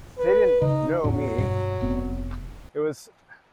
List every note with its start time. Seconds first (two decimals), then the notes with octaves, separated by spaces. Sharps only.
0.18 B4
0.62 C#3 D#4
1.04 E2 A2 F#3 D4
1.38 G2 B2
1.81 F1 B3 C4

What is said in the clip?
They didn't know me. It was